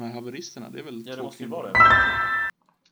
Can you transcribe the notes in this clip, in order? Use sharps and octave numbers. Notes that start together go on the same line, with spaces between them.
B6
E6
G6
A6